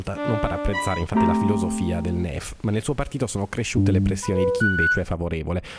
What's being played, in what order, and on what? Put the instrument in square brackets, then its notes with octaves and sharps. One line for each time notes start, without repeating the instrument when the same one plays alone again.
[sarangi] D4
B5
[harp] A3 C4 G4 A#5
[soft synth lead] G2
B4
F#6